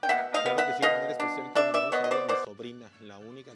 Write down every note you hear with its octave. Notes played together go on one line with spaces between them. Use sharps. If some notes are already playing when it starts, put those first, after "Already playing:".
G5
B2 E5 F#5
D#5 F5
B3
E5 F#5
B2 D#5 F5
D4
D4 D5 E5
D5 E5
B3 C#5 D#5
D#5
C5 D5
B2 C5 D5